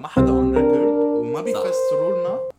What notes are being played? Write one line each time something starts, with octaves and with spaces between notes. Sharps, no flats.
C2 C4 G4
D4 A#4
C5